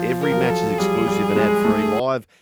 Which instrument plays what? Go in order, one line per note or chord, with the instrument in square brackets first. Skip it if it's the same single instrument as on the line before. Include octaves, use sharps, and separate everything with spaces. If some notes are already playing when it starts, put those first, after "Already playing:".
Already playing: [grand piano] F3
[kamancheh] A#4
[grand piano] F3
F#3
[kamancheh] A4
[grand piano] G3 [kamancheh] G#4
[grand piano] G3
G#3
A3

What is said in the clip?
Every match is exclusive and ad free, live